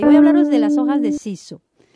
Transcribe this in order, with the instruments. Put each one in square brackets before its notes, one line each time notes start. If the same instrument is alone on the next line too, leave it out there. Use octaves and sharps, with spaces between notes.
[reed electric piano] D4